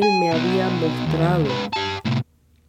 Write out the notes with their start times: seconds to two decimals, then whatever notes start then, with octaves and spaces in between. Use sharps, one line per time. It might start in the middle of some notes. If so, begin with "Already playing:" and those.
0.02 G#5
0.31 B1 B2
1.06 D#2
1.45 G#2 B4
1.73 G4 A5
2.05 A2 C3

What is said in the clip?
Él me había mostrado.